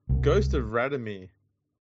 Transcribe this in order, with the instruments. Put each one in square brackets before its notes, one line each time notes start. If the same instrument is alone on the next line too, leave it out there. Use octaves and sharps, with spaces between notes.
[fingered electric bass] C2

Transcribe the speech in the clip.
Ghost of Radomir.